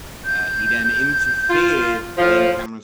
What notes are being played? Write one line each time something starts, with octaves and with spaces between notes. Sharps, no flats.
G6
F4
A2 F3 F4